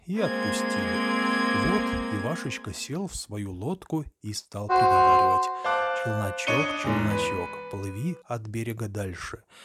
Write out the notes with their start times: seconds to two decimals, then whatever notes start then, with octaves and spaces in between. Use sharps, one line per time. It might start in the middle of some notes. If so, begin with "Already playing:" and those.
0.16 G#3 A#3 C4 G#6
4.70 F#4 C5
5.64 C5 F5 A5 D6 F#6
6.47 D4 C#5 D#5 C#7 D#7 G7
6.84 E2 G#2
7.10 B4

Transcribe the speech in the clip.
и отпустили. Вот Ивашечка сел в свою лодку и стал приговаривать. «Челночок, челночок, плыви от берега дальше.